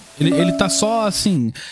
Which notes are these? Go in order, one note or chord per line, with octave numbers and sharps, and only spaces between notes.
C#4
D5
E5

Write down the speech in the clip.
Ele, ele tá só, assim,